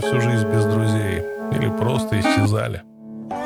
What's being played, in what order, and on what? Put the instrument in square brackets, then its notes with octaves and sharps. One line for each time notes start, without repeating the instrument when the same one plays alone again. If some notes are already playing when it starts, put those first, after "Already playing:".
[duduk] A3 [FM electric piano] G#4 G#5 G6 [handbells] C#5
[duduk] A3
[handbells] C4 C#4 G5 [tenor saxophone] D#4